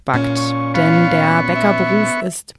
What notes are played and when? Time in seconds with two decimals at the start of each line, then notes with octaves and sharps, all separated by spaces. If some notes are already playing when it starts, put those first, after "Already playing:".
0.14 A#2 C#4
0.36 C#6
0.74 B3 F5 C#6
1.55 E5